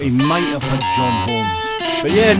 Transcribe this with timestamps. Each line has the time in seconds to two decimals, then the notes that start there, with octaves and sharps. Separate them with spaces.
0.20 D4 C6
0.62 C#3 C4
0.82 F#2 A#5
1.28 A4
1.80 E4 F4
2.09 F2 G3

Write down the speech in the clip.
He might have had Jon Holmes. But yeah, in